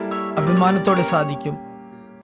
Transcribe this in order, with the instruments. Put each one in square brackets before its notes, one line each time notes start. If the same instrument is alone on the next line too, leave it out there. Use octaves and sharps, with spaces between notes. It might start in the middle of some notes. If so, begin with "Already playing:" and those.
Already playing: [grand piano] G3 A#3 E4 A4
[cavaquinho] C#5 E5
[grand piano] A#2 G3 C#4 G4 A#4 [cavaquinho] E5
[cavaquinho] D5
C#5
D5
[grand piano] A#3 C#4 G4 [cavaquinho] C#5
[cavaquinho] A#4
C#5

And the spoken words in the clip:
അഭിമാനത്തോടെ സാധിക്കും.